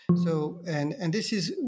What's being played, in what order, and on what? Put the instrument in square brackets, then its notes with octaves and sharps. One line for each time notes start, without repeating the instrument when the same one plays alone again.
[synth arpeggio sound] F3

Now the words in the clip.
so and and this is